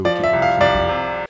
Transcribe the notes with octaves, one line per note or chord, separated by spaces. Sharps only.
F3 D5
E5
C2
F5
C2 D5
C3